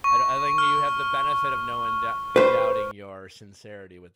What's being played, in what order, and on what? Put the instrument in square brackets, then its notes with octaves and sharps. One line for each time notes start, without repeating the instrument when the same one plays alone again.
[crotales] C#6
F6
[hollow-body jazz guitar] B4 C5